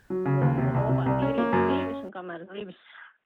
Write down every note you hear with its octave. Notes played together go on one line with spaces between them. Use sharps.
F#3
C#3
D#2
C3
C2
C3
C2
C#4
A#3
F#2
C#4